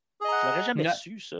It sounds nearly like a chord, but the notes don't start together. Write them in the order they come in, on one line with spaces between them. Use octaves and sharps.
G#4 D#5 A#5 F#5